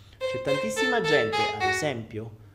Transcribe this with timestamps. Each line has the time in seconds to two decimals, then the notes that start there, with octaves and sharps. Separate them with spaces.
0.21 C5
0.48 C5
0.76 A4
1.04 A4
1.33 G#4
1.60 F#4